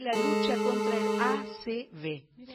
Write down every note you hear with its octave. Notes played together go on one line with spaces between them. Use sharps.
G#3 A4